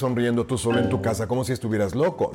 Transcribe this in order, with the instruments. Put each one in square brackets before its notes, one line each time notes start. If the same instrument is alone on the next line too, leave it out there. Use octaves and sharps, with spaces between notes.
[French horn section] G2 [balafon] C4 A#4 C#5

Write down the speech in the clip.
sonriendo tú solo en tu casa como si estuvieras loco.